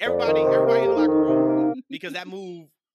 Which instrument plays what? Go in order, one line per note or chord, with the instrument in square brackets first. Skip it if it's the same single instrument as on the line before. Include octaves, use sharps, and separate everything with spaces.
[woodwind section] F2 [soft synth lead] D5
[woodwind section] D#3
[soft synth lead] C5
[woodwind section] C3
[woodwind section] A#3 [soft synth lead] A#4
[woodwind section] F2 [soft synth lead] G4
[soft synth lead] D#4
[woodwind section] D#3 [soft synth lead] D#4
[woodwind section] C3 [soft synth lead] D#4
[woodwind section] A#3